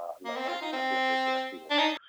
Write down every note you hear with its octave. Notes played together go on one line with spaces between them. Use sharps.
A#3
C4
F4
D#4
C4
D4
D#4